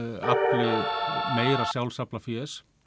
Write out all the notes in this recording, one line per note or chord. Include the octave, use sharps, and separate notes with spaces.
G4 A4 A#4 D5 F#5
F5 A5 C#6 E6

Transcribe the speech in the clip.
afli meira sjálfsafla fíes